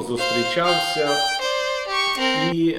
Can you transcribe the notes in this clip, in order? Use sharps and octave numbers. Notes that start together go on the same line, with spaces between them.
C5 F5
F5 G5
G5
C5 D5
G4 C#6
C4 A#4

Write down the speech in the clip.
зустрічався. І